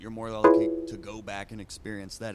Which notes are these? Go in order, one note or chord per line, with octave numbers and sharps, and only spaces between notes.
E4 F4 G#4 B4 C#5